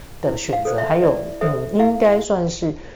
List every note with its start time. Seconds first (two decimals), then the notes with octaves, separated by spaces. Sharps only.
0.26 E4
0.53 F5
0.65 A4 C5
0.78 E5
1.03 E4 D5
1.41 A4 C5 E5
1.79 E4 F5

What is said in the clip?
的选择，还有嗯，应该算是